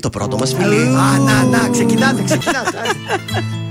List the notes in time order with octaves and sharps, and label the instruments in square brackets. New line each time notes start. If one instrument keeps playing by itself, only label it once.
[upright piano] D#2 [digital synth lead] C3
[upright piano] D#2
[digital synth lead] C3 [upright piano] G3
[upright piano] C4
G3
A#3
A#3
G#2
D3
G2
F3
G2